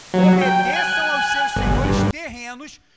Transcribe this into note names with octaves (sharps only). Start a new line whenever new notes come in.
F#3
G5
G#5 F#6
G1
G2